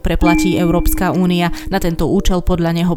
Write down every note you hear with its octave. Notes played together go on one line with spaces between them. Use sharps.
D#4 D7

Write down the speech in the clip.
preplatí Európska únia. Na tento účel podľa neho